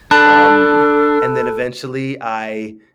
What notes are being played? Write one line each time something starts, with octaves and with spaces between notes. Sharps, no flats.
D4 A4 A5 B5 F#6